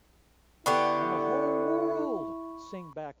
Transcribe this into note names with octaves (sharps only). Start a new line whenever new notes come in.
D3 B3 E4 G4 B5 C#6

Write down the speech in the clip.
and the whole world sing back